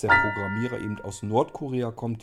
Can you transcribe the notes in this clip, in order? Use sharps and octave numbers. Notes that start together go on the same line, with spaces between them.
A#5 F6 A6 B6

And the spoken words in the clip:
der Programmierer eben aus Nordkorea kommt,